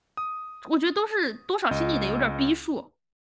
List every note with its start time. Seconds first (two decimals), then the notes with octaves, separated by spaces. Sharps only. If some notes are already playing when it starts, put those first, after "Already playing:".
0.17 D#6
1.71 C#2 D#5